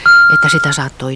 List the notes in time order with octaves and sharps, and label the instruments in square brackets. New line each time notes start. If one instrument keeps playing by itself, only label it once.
[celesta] F6